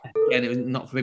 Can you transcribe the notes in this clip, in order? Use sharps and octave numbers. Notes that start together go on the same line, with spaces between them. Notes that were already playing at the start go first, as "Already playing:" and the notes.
A4
A#4
B4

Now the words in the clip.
Again, it was not for me.